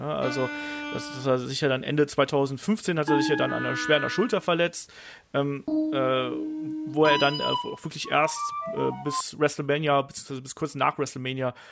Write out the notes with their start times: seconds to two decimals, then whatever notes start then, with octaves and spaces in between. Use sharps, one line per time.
0.21 D4
3.08 D#4 G#5
3.48 B3
5.68 D#4
7.05 B5
8.04 C#6
8.20 A#5
8.35 D6
8.47 D6
8.60 E5
8.76 A#5
8.90 F#5
9.04 C6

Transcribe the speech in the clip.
Also, das, das er sich ja dann Ende 2015 hat er sich ja dann an einer schweren Schulter verletzt, ähm, äh, wo er dann äh, wirklich erst äh, bis WrestleMania, bis, bis kurz nach WrestleMania